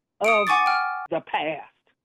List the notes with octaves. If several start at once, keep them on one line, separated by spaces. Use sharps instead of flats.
D#6 C#7 D7
F#5 G#5 C#6 D6 A6
G5 F6